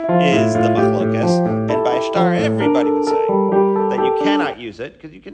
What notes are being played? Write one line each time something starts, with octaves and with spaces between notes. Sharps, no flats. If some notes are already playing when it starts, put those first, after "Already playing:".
Already playing: E4
F3 F4
A2 E4
A2 F4
A2 G4
A2
F3
A2
E4 A4
E4
F3
A2
D4 A#4
A4
A4 A#4
G3
G3 G4
A4
G4 A4
D4